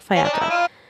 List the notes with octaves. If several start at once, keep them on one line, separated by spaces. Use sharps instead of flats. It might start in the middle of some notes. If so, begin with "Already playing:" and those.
C#4
D4
D#4
E4
F4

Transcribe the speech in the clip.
feierte.